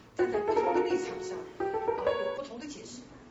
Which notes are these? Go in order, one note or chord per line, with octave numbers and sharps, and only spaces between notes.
F#4
G#4
A4
A#4
F4
F#4
F#4
G4
A4
A#4
B4
C#5